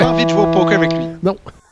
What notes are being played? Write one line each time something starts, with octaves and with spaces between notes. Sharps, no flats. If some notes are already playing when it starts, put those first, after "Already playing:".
Already playing: E3